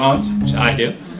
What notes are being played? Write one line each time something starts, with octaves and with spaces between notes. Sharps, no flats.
G#3 D#4
F1 C#3